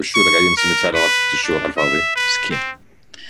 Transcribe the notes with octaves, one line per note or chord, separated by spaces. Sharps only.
C#6
A#4
B4
D4
E5
B4
C4